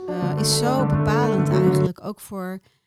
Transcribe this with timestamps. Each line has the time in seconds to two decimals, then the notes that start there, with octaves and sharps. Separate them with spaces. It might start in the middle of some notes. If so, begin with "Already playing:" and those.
Already playing: F#4
0.08 D4
0.22 D3
0.37 A3
0.51 A4
0.66 D4
0.79 D3
0.94 A3
1.09 A4
1.23 A3
1.38 D3
1.51 F#3
1.66 D3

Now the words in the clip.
eh, is zo bepalend eigenlijk ook voor,